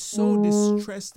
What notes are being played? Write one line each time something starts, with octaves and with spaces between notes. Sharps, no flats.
G#3